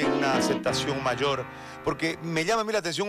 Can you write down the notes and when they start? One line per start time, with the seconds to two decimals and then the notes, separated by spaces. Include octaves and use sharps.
0.02 C4 C#4 D#4 F4 F#4 A4
0.33 F#3 A3 B3 D#4 E4 F#4
0.66 D#2 C3